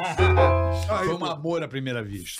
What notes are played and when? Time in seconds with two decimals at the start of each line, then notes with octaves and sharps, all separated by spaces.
0.19 F2 F#4 D#6 D7
0.37 E4 C5 G#5
0.92 C#6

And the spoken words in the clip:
Aí, Foi um pô, amor à primeira vista.